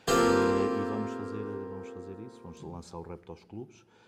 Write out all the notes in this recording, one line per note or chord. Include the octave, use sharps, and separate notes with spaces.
A#3 C4 F4 G4 A4 B4